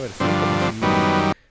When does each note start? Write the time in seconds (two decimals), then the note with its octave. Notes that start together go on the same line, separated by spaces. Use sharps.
0.20 G2 D3 F3 C4
0.61 C4
0.82 F#2 D#3 G3 B3